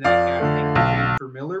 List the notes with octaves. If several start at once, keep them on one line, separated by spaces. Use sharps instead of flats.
F2 D5 F5
D3 A3
B1